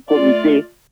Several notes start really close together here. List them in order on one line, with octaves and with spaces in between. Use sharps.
D5 F4 A3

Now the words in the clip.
comité